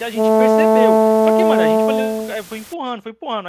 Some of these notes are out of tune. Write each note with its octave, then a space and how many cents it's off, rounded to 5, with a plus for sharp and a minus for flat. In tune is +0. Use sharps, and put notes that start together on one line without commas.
A3 -5